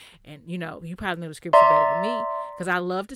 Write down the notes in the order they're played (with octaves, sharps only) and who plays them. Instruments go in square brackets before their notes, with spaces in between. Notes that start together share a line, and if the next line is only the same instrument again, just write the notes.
[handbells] D5 E5 A#5 C6